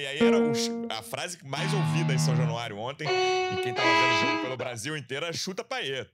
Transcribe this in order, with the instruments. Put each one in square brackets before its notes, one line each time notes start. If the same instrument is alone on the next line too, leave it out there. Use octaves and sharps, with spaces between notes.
[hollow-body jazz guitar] A#3
[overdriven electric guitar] D#2
[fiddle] F#4
E4 G#4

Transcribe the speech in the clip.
E aí era o, a frase mais ouvida em São Januário ontem. E quem tava vendo o jogo chuta. pelo Brasil inteiro era chuta Payet.